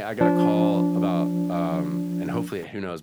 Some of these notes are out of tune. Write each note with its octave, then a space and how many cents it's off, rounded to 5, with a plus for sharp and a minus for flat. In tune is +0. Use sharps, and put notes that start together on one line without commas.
F3 +0 D4 -25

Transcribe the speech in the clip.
I got a call about, um, and hopefully, who knows?